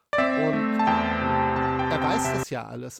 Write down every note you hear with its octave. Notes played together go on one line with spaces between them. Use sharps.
D5
C4 E5
A3
A5
E2 G5
C3
C3 A5
G5
C4
G5
C3 E5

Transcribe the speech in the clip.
Und er weiß das ja alles.